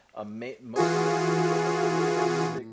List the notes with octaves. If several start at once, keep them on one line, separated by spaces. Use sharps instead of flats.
E3 F4 F#4 G#4